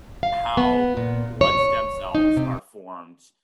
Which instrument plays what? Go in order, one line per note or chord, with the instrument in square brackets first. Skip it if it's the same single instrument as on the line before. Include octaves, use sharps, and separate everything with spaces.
[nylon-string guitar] F5
B3
A#2
C#5
D#4
C3